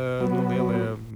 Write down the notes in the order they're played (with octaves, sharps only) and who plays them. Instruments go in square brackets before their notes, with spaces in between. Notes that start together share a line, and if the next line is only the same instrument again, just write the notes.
[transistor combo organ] F#3 B3